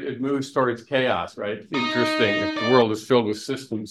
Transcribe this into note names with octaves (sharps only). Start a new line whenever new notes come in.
D#4
D5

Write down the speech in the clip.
It moves towards chaos, right? Interesting that the world is filled with systems.